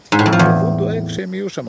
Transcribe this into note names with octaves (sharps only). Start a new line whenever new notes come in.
G#2
A2
F2
F3
E2